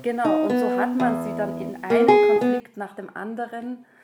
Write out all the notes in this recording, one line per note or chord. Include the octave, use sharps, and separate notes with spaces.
D#4
B3
E2
A#3
G#4
B3